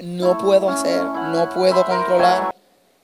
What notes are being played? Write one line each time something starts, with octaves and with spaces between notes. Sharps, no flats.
A3 E4
C#4
E4 F#5
C5 E5 B5 C6
A#4 C5
F#3 A3 B4 G#5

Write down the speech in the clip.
no puedo hacer, no puedo controlar.